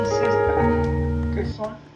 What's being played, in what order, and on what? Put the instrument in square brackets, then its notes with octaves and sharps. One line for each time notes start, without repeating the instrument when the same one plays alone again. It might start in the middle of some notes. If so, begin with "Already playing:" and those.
Already playing: [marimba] G#2 [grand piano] A#4 C#5
[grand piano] G#4
A#4
G#4
[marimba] D#2 C#3 A#3 [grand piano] A#4